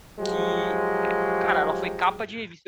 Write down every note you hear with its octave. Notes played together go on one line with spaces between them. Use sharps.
F3 F#3 G#3 G4